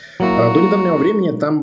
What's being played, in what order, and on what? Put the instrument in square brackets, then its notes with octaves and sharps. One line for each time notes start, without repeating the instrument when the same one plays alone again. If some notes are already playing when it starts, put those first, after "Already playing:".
[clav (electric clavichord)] F#3 A#3 E4 [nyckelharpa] F#4 A#4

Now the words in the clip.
А, до недавнего времени там